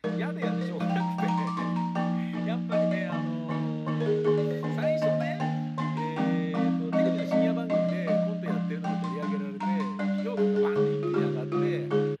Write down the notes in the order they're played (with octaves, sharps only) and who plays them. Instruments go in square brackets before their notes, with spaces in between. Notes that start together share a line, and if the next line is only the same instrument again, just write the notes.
[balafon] F3 G#3 D#4 A#4
F3 G#3 D#4 A#4
C5
F3 G#3 D#4 F5
G5
A#5
F3 G#3 D#4 G5
A#5
C6
D6
F3 A#3 D#4 C6
A#5
F3 A#3 D#4 G5
F3 A#3 D#4
F3 A#3 D#4 D#5
D5
D#3 A#3 D#4
D#3 A#3 D#4
D#3 A#3 D#4
A#4
G#4
D#3 A#3 D#4 G#4
D5
C5
D#3 A#3 D4
D#5
D#3 A#3 D4 D#5
F5
D#3 A#3 D4 G5
D#3 A#3 D4 C6
A#5
F3 G#3 C4 D#4 G5
F3 G#3 C4 D#4 F5
F3 G#3 C4 D#4 D#5
C5
D5
F3 G#3 C4 D#4 D#5
F3 G#3 D4 D#5
D5
F3 G#3 D4 D#5
F3 G#3 D4
F3 G#3 D4 G5
C6
G3 D4 C6
G3 D4 A#5
C6
G3 D4 D5
D5
G3 D4 G#4
G#4
D3 G#3 D#4 G#4
F4
D3 G#3 D#4 G4
D3 G#3 D#4 F4
D3 G#3 D#4 G#4